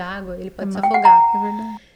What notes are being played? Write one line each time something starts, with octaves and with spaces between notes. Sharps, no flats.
G5
F#5
A#5